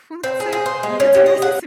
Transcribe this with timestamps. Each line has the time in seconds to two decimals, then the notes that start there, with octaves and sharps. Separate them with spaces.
0.24 C4
0.40 G#4
0.53 G#4
0.66 C5
0.83 G#3
1.00 C#4
1.15 G4
1.26 D#5
1.42 F#5